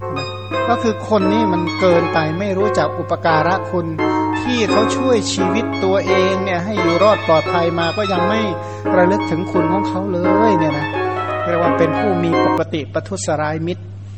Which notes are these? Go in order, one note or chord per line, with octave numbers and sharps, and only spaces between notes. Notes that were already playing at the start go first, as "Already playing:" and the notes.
Already playing: F#4 A4 C5
D#6
E4 C5 D#6
D#4 A4 C#5 E6
D#6
C#6
C6
F#4 A4 C#5 G#5
G#5
G#5
F#4 C5
E4 A4 C5 G#5
D#4 F#4 A4 C6
A5
G#5
D#6
C#4 F#4 A4 C5 D#6
C#4 E4 G#4 C#5
C#6
F#4 A4 C5 C6
E4 A4 C#5 C6
C#6
D#6
A5
C#6
C#6
F#4 C#5 E6
D#6
D#6
E6
E4 G#4 C5
D#4 G#4 C#5
C#6
D#4 A4 C#5
D#4 G#4 C5 C6
A5
C#6
A5
F#4 C#5 G#5
F#5
E5
D#5
E5
D#5
C#4 G#4 C5 C#5
D#5
G#5
F#5
D#4 F#4 C5 C6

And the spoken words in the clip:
ก็คือคนนี้มันเกินไปไม่รู้จักอุปการะคุณที่เขาช่วยชีวิตตัวเองเนี่ยให้อยู่รอดปลอดภัยมาก็ยังไม่ระลึกถึงคุณของเขาเลยเนี่ยนะเรียกว่าเป็นผู้มีปกติประทุษร้ายมิตร